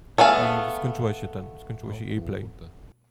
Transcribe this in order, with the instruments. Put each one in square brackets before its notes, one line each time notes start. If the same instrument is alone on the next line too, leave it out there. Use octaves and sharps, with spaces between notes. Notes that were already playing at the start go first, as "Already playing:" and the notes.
[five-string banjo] A3 B3 G#4 F5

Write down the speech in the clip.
I, i skończyła się ten, skończyło O się jej play. kurde.